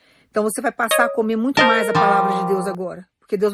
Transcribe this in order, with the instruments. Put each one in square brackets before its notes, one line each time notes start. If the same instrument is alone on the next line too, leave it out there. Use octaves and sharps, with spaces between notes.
[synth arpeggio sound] C#5 D#5 D#6
[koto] A#4 [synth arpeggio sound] C5 D#5 A5
[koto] F3 G3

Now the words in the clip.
Então você vai passar a comer muito mais a palavra de Deus agora, porque Deus